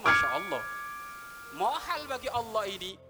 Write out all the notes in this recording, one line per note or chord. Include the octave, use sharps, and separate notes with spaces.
D6 F6 G#6 C#7